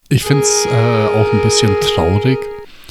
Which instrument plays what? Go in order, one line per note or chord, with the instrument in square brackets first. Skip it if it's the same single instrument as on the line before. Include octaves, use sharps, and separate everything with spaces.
[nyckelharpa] G#4 A#4